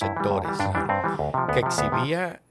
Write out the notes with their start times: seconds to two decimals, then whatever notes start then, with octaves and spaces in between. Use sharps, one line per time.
0.01 G2 E4
0.17 E3 G3
0.31 G2
0.45 E3 G3
0.60 G2 D4
0.75 E3 D4
0.78 G3
0.89 G2 C4
1.04 E3 G3
1.19 D2
1.34 C3 F3
1.48 D2 B3
1.63 C3 F3
1.78 D2 B3
1.92 C3 F3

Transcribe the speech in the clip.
sectores, claro. que exhibía